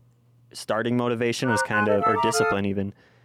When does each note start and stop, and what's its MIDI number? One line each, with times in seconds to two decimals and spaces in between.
1.44 1.63 72
1.44 1.63 82
1.44 1.63 86
1.44 1.63 90
1.72 1.84 68
1.72 1.84 80
1.72 1.84 84
1.72 1.84 90
1.87 1.94 69
1.87 1.94 75
1.99 2.15 69
1.99 2.15 76
1.99 2.15 77
1.99 2.15 88
2.15 2.29 76
2.15 2.29 82
2.15 2.29 86
2.33 2.50 69
2.33 2.50 77
2.33 2.50 87
2.33 2.50 89